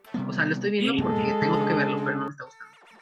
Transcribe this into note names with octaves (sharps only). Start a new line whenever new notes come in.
C3 G3 B3
C2 F#2 G#3 A#3 A4
C#3 D4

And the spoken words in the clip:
O sea, lo estoy viendo porque tengo que verlo, pero no me está gustando.